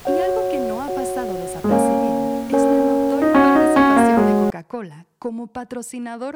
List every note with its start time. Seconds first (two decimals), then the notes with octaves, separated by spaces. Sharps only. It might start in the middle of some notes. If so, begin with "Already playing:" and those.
0.05 F#4 C#5 F#5
0.88 F#4 C#5 F#5
1.64 G#3
1.70 A#3 C#4 A#4 C#5 G#5
2.52 C#4 A#4 C#5 G#5
3.22 D#4
3.35 C#4 F#4 C#5 F#5
3.55 D#4
3.76 C#4
3.96 A#3
4.17 G#3 F#4 C#5 F#5